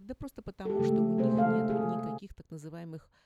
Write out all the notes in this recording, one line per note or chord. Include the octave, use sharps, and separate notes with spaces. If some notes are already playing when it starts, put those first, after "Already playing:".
G4 A4
C#3 G#3 A3
C3 G#3 A3 C4 G#4 C5
D3 G#3 A4 F5
G#4